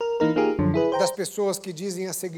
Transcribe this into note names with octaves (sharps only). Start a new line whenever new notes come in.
A#4
E3 A#3 D#4 A#4
A#3 D#4 F4 G4 G#4 A#4
F#2 D3 F3
E4 G#4 B4
C5 G5 A#5